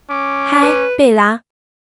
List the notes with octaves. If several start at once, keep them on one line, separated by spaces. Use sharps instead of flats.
C#4 D6
B4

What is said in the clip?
嗨，贝拉。